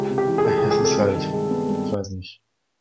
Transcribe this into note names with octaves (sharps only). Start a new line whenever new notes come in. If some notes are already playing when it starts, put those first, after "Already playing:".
Already playing: C#2 G4
C3
G4
E3
G#4
A3 A4
G#4
C#2
G#4
C3 A4
G2
D#3
G#3
B3
G2